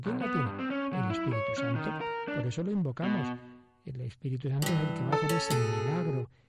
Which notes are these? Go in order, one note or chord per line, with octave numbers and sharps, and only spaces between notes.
B1
B3
G2
C4
C#4
F#3
E4
C#5
C#4
D#3
A#4
D4
B2
G2 E3
A4
C#4
B2 G#4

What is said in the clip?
¿Quién la tiene? El Espíritu Santo. Por eso lo invocamos. El Espíritu Santo es el que va a hacer ese milagro,